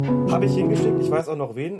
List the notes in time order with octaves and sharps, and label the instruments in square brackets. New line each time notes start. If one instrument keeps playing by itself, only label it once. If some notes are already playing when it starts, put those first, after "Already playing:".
Already playing: [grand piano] C#3
B3
F#3
C#3
E3
F#4
F#4